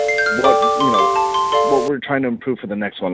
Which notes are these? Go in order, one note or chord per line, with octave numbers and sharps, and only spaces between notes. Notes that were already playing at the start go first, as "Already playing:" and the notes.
Already playing: A4 D5 F5
C7
G6
F6
A4 D5 G5 D6
D6
C6
D6
G4 F5 C6
A5
C6
A4 D5 F5 C6